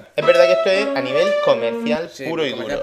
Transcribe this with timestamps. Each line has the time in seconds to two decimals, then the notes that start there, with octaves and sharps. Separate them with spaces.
0.22 E5
0.75 C#4
1.11 D5
1.55 A#3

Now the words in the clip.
Sí. Es verdad que esto es a nivel comercial Sí, puro y comercial duro.